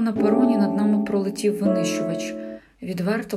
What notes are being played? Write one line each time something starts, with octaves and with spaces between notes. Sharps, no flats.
A3 C#4 D4 G4
A3 D#4 F4 C#5 E5